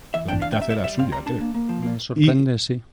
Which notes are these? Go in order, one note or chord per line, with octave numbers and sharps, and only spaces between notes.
E3 E5
D4 G5
E3 F5
G5
C3 E5
G3 E5
G3 E5
C4 F5
G3 A#5
D4 A5
A#3
A#3
F3
A#3